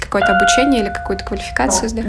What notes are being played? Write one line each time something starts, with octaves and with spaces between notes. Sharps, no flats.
F5 F#6